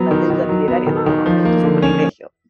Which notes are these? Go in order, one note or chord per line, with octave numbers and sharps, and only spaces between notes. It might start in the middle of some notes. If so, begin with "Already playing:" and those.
Already playing: F#3 B3
D#3
D#3
F#3
B3
D#3
D#3
F3
A#3
D3
C#4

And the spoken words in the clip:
una deuda milenaria. No, esto es un privilegio.